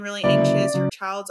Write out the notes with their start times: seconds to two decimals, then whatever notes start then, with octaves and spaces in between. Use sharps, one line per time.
0.23 D2 C#3 F#3 A#3 E4 D5
0.74 C#3 F#3